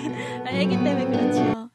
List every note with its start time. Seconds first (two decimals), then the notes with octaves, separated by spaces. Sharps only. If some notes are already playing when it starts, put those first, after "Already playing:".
Already playing: B2 A3
0.09 B3
0.51 A2 F#3 A3
0.64 C4
0.72 B3
0.93 C4
1.14 B3 D4
1.35 B2 A3 D4 F#4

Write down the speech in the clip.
아, 애기 때문에 그렇지요.